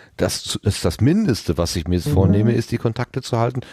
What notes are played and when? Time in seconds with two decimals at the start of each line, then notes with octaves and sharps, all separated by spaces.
2.06 D3
2.12 F#2
2.18 A2
2.24 E3
2.29 G#3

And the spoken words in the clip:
das ist das Mindeste, was ich mir vornehme, ist die Kontakte zu halten.